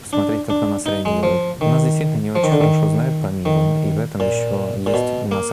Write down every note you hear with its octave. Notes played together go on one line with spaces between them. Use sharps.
D4
D4
D#4
G#3
F3
D#3
F3
D#3
D3
D#3
D#3
A#2
A#2
B2
A#3